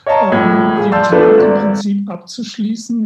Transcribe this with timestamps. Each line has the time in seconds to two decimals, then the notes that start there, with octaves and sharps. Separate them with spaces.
0.06 C#5 D#5 F5 A5 A#5
0.31 E1 F2 A2 G#6
0.77 G#4 F5
0.92 D5 F5 A5 C6 E6 G6
1.12 A3 B3 D4 F4 A4 B4
1.38 G#1 D5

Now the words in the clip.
ähm, den Tag im Prinzip abzuschließen.